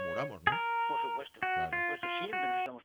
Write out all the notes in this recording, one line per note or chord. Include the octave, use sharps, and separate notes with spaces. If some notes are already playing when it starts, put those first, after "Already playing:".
Already playing: C#5
G#4
A#4
F#4
F4
F4
F#4